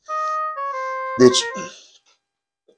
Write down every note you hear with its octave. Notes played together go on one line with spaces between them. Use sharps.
D#5
C#5
C5
C#5
C5
A#4
C5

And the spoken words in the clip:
Deci,